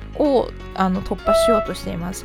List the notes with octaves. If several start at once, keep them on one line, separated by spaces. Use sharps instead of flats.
E5